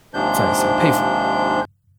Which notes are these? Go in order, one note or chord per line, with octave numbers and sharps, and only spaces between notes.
D#2 G#2 C3 F3 D4 G6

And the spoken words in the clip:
在下佩服。